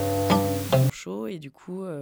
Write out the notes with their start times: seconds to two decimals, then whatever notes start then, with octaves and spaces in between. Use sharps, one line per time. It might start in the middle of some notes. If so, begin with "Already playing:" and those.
Already playing: G2
0.30 G3 D4
0.73 C3